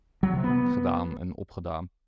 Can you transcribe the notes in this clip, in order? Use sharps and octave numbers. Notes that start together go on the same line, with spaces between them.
F#3
C3
B3